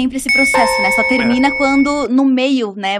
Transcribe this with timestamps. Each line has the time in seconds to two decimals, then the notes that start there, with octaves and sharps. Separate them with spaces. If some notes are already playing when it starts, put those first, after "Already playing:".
0.29 C#7
0.54 C5 A5 A#5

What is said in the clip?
é sempre esse processo, né? Só termina é. quando no meio, né?